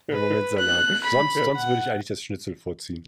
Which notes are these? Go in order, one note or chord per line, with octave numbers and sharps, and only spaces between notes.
B4
F#6
B5
F#5